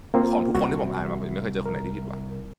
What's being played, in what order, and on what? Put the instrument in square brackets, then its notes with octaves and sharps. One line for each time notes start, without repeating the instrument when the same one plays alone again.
[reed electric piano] A#3 C4 F4
[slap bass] C2 [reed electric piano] F#4
[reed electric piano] A#4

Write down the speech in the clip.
ของทุกคนที่ผมอ่านมาผมยังไม่เคยเจอคนไหนที่ผิดหวังเลย